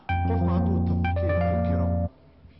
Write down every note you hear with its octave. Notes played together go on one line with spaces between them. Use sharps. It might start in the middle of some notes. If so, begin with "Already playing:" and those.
F2 G5
F2
F3
A#3
F2
F2
F2 G5
D5
F2
D5
F3 F5
A#3
F2